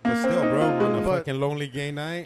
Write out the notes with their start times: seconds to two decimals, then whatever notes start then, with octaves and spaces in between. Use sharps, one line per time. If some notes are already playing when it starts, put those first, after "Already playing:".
0.05 A#3
0.24 C4
0.42 D#4
0.61 F4
0.80 G#3